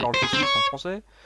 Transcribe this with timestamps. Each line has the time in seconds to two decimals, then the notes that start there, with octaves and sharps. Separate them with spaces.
0.14 C5
0.24 G#4
0.33 C4
0.43 C#5